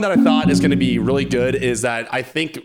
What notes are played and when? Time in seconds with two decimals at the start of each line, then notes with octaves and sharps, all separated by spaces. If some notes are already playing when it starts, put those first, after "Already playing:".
0.15 A#3 C#4
0.43 A#1 F3 F#3 C#4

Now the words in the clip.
that I thought is going to be really good is that I think